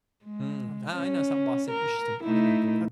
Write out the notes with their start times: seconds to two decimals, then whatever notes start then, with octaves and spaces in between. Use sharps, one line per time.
0.24 G#3
0.95 C#4
1.71 A#4
2.24 A3 D#4 E4